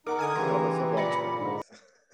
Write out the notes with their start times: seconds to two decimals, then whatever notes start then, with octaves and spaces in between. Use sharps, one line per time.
0.06 D#4 A#4 F#5 A#5 D6
0.19 D3 G#5 D#6 G#6
0.35 C#3 E3 G3 A#5 C6
0.97 A#2 D5 B5 A#6 C#7
1.35 G#2 D3